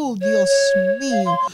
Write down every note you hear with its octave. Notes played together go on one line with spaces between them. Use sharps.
C#5
C#5
F5
C6